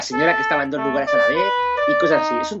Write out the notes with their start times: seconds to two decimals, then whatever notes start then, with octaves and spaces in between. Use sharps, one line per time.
0.13 A4
0.78 A3
1.07 D5
1.36 B4
1.77 D5
2.11 D#4